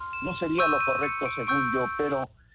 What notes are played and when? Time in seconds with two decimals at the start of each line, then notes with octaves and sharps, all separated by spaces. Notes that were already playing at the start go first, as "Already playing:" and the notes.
Already playing: C6 F6
0.13 E7
0.58 C#6 E6 G6 D#7
0.81 D#7
1.03 C#7
1.26 D7
1.47 C#6 E6 G6 D7